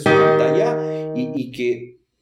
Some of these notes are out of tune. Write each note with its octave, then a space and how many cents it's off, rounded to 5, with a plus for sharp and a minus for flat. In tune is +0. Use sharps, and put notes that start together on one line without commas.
D#3 +10 G4 -10 D#5 +25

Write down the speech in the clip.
su pantalla y, y que